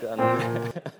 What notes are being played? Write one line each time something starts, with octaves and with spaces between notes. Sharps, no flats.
A#2 C4
A#2